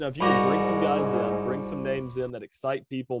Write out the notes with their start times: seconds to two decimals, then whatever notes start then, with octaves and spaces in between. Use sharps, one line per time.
0.21 C2 G#2 F#4 A#5 B5 C#6 D6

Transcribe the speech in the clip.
Now, if you can bring some guys in, bring some names in that excite people